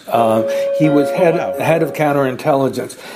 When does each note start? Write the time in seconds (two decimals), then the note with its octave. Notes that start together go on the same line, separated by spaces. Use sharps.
0.15 A#3 F4 G#4 C#5
0.32 C#5
0.50 C#5
0.67 C#5
0.84 A#3 F4 G#4 C#5 F5
1.54 C#4 G#4